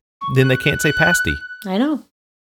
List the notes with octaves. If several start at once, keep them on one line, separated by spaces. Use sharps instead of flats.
C#6
F#6
F#6
F#6